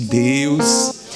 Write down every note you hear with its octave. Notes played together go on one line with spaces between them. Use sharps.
C#4
A#3 C4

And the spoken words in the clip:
Deus.